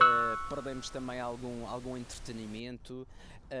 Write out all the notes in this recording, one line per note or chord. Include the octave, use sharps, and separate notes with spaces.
C#6 E6 F#6